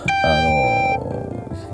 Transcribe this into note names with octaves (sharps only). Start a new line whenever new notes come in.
G5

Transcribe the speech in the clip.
あの